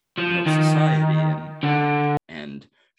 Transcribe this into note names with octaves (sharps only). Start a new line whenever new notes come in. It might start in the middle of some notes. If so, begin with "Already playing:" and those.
F3
D#3
D3